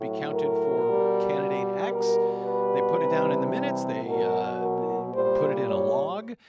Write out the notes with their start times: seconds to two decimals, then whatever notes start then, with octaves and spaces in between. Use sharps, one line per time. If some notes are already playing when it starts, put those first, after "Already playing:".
Already playing: A2 F#3
0.31 A#4
0.83 B2 G3
1.91 B2 G3 A#4
2.44 B4
2.99 C3 E3 G3
4.05 B2 F#3 A#4
4.59 A#4
5.13 A#2 G3 C5
5.66 C#5